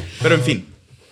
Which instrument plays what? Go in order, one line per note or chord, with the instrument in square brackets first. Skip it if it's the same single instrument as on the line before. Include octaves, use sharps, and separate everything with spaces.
[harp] B2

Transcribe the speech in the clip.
Pero en fin,